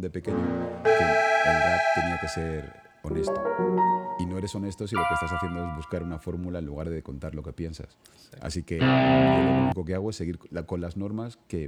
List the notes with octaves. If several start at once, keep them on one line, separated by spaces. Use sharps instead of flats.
F2 A#2
A4 E5 G5 G#5
G3
C#5
A#4
F#3
A#5
F5 B5 D6 F6
C2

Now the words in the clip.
de pequeño que el rap tenía que ser honesto. Y no eres honesto si lo que estás haciendo es buscar una fórmula en lugar de contar lo que piensas. Así que mm, yo lo único que hago es seguir la- con las normas que